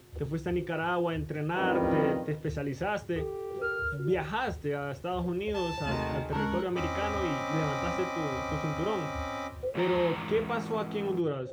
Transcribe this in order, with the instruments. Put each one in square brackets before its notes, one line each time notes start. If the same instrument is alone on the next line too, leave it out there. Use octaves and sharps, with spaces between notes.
[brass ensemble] A1 F2 D#3 G3 F4 B4
[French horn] G4 [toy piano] A4
[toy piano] A#4 [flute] F6
[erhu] A5
[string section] D#2 D#3 G#3 [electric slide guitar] C3 A3 F#4
[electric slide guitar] G#3 C#4 A5 [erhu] A#4 [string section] C#6 F#6
[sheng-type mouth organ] C4 C#4 D#5 B5 D6
[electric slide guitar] G#2 E3 D4 A4 A#5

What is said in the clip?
te fuiste a Nicaragua a entrenar, te, te especializaste, viajaste a Estados Unidos, a, a territorio americano y, y levantaste tu, tu cinturón. Pero, ¿qué pasó aquí en Honduras?